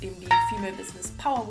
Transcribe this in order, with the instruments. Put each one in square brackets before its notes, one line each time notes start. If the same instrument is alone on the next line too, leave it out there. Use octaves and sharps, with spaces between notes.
[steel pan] A#5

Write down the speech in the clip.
eben die Female Business Power